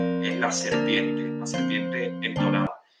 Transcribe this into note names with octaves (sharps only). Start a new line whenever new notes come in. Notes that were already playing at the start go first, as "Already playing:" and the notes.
Already playing: F3 C4 A#4 D5
C5
D3 A#3 D4 A#4
F3 C4 C5
D3 G3 A#3 D4 C5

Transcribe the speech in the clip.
es la serpiente, la serpiente entonada,